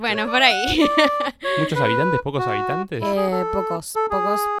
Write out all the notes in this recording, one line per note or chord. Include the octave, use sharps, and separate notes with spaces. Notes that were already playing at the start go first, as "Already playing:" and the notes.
C#5
D5
E5
F#5
D5
C#5
B4
F#4
E4
G#4
A4
A4
G#4